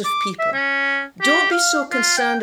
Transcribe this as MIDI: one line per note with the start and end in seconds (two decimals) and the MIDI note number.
0.05 0.28 86
0.39 0.52 76
0.53 1.04 61
1.21 1.47 67
1.51 1.81 77
1.91 2.15 65
2.17 2.35 79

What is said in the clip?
of people. Don't be so concerned